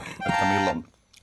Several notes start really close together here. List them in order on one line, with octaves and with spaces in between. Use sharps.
G5 F5 A#5 A5